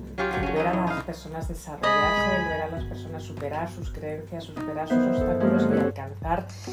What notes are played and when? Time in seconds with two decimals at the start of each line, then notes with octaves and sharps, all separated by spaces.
0.18 F#3 C#4 F4 G4
0.31 F3 F#3
0.43 F#3 C#4
0.56 E3 D#4
0.73 A2
0.87 D#4 F5
1.83 G#3 D#5 G#5 B5
4.56 D#4
4.90 D#3 E3 B3 C5 E5
5.21 A4
5.40 F3 G#3 A#3 C#4 G4
5.55 D3 F#3 G#3
5.71 C4 F#4 G4 A4 C#5